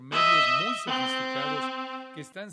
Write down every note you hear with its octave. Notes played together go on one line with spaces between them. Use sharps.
D#5 E5
C4